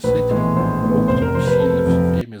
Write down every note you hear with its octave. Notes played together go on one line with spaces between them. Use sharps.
A#1 B4
A2 E3 G#3 B3
A#1 C5
A2 E3 G#3 B3
F1 C5
A#4
F2 C3 C5
B4
F1 A4
F2 C3